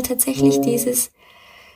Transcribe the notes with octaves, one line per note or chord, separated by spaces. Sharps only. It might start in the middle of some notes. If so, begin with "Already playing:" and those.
C#3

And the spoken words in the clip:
tatsächlich dieses